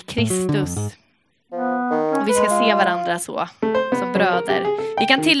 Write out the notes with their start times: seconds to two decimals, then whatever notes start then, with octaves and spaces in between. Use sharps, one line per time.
0.18 A2
0.30 F#3
0.49 D3
0.63 F2
0.76 G#2
1.52 F3 B3
1.91 D#3
2.11 C#4
2.29 G#3 B4
2.51 F4
3.62 A3
3.75 C5
3.92 B3
4.15 F#3
4.33 A#4
4.49 G4
4.65 G#4
4.78 A4
4.97 G5
5.18 D#3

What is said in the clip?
Kristus. Och vi ska se varandra så, som bröder. Vi kan till